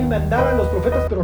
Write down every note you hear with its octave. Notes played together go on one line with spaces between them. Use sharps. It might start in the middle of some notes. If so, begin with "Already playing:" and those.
Already playing: D#2 D#3
D#2 D#3 B4 D#5
B4 D#5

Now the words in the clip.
y mandaba a los profetas, pero